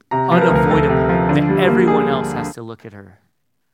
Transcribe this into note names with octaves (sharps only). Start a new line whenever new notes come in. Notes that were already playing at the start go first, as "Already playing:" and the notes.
C3 A#5
F3 B4
A#4
D2
A#4
D2 A4
C3
F3
D3
G3
A#3
G#4